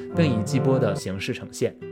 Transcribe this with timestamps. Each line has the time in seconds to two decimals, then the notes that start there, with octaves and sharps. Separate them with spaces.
0.11 G2 F3
0.48 D3 F3